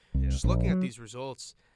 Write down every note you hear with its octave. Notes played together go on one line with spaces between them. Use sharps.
C2
A#1
F#3